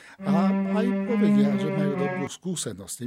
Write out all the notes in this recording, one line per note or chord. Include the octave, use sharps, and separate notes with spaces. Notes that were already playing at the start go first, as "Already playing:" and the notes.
G3
G3
G#3
G3
F#3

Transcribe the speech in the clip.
A aj povedia, že majú dobrú skúsenosť.